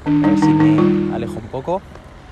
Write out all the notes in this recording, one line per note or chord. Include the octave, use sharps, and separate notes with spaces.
D#3 D4
G3 D#4
D#3 D#4
D#3 D#4
G3 F4